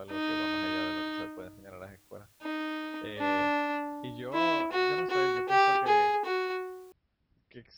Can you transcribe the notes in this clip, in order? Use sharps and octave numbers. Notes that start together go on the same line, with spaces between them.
D#4
D#4
D4
E4
F#4
F#4
G4
G#4
F#4